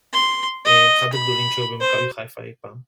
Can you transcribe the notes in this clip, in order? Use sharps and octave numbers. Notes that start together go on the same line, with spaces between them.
C6
D#5
B5
C5